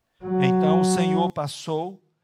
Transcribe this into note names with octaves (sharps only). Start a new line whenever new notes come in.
F#3